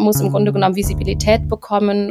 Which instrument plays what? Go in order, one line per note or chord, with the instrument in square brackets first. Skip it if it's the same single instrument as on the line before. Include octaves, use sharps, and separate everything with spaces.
[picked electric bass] C#3
F#1 D2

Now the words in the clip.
muss im Grunde genommen Visibilität bekommen